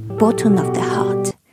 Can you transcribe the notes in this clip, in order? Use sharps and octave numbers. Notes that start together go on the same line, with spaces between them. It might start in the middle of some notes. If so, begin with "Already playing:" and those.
Already playing: A2
F#3 G4
A4
G4
B2 F#4
F#4
B2 G4
G3 G4